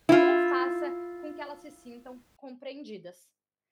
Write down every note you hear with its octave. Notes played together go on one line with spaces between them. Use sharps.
E4 F4